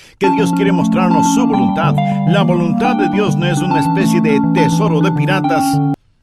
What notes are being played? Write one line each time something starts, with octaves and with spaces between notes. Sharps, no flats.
C#4 A5
F3
C#4
F3
A3
F3
C#4 A5
C#4
A#3
G3 G5
G3
D3
G3 F5
G3
E3
A#3
G3
A#3
D4 G5
D4
G3
D3
D3
D4
C#4 A5
E3
A3
A3
C#4
E3
D4 A5
E3
E3
D4
D3
D4
C#4 G5
C#4
D3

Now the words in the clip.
que Dios quiere mostrarnos su voluntad. La voluntad de Dios no es una especie de tesoro de piratas